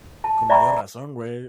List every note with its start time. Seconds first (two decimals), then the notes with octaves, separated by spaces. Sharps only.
0.24 A5
0.50 D5 E5 G5 A#5 B5 C#6